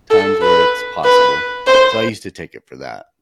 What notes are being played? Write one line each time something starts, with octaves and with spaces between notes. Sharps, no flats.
A4
B4
B4
C5